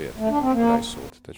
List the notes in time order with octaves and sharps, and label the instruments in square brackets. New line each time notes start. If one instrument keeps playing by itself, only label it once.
[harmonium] A3
D4
C4
A#3